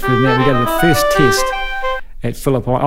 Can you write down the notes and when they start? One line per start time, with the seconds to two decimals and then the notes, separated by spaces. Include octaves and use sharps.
0.03 G4
0.27 A4
0.38 C4
0.53 D#5
0.65 E4
0.79 F#5
0.94 D5
1.15 G4
1.37 C5
1.52 G5
1.83 C5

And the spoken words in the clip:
further than that, we go to the first test at Phillip Island.